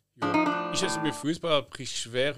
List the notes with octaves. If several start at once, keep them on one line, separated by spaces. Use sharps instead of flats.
F3 D4
D#4
D4
A2
A2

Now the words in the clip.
Ja. Ist es mit Fußball ein bisschen schwer?